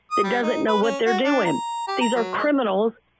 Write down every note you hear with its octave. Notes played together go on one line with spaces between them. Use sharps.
D#6
G3
D#4
B4
C#4
F#4
D4
A#5
G4
A#5
F#3
G#3